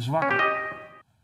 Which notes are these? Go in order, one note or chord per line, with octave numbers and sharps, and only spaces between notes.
C#4
G4
D#5